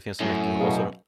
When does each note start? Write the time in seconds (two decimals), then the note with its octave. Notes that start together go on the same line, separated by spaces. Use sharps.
0.20 F#2 A2
0.60 B2 G#4 F5 A5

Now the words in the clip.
finns så mycket. Med, och så